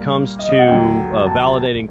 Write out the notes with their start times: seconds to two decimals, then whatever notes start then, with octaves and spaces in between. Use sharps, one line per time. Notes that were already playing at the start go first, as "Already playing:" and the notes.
Already playing: A#2 G3 A#3
0.39 D#5
0.49 D#5
0.59 F#5
0.68 D#2 D3 F#3 G5
1.26 A5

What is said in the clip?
comes to uh, validating